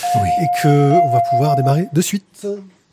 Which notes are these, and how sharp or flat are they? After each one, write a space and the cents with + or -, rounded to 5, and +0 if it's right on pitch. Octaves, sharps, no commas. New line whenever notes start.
F5 +25
F5 -15